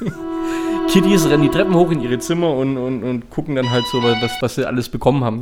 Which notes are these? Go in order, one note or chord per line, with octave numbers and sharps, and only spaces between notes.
E4 F#4
B5
F#5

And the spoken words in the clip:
Kiddies rennen die Treppen hoch in ihre Zimmer und, und, und gucken dann halt so, was, was sie alles bekommen haben.